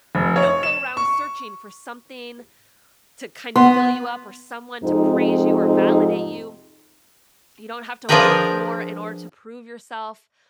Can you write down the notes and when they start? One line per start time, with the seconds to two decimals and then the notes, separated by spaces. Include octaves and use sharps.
0.15 F1
0.36 C#5
0.63 E7
0.97 C#6
3.56 B3 C6
4.84 F2 G#2 C3 C4 D#4
8.09 F3 D4 G#4 A#4 B4 G5